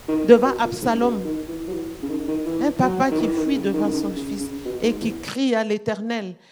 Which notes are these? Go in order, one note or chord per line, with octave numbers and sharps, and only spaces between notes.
D#3
B2
A#2
G#2
C#3
B2
D#3
E3
F#3
E3
C#3
D#3
D#3
E3
F#3
D#3
E3
D#3
C#3
D#3
C#3
D#3
C#3
C#3
B2
G#2
E2